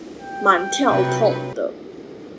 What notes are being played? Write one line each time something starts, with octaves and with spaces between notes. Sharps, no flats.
G5
C3 F#3 B4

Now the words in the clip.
蛮跳痛的，